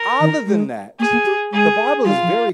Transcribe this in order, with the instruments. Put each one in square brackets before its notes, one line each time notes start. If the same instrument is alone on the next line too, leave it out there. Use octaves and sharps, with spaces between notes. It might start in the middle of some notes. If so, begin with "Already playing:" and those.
Already playing: [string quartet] A#4
[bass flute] D#3
G#3
[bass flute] A#3 [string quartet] G#4
[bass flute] A#3
G4
[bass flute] G#3 [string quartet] G#4
[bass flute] G3 [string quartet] F4
[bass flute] F3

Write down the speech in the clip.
other than that, the Bible is very